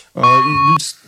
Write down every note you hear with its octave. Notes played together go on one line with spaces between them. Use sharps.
C#6